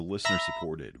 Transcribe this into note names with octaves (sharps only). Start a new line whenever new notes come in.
E5 A#5 B5 A#6